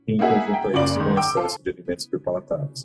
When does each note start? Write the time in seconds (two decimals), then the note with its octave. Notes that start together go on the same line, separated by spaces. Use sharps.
0.19 A#3 D#4 E4 F#4 G#4 E5
0.54 G5
0.74 F#1 C#3 F4 D5 F#7
0.96 G#2 D#3
1.17 G5 D6 E6
1.37 F4 A4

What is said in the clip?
e em conjunto a isso, com excesso de alimentos hiperpalatáveis.